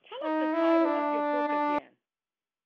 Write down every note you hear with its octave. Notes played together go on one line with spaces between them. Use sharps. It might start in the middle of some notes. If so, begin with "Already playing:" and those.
D#4
E4
D4
D4